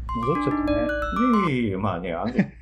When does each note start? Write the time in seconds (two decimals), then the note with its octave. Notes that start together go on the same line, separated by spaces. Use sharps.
0.09 C6
0.23 D6
0.35 D4
0.51 D#4
0.68 D5
0.89 F#6
1.02 E6
1.16 D6
1.34 C6